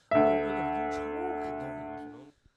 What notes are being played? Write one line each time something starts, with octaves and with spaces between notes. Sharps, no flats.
D2 E5